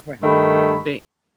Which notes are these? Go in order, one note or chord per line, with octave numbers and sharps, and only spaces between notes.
G2 D#3 A3 B5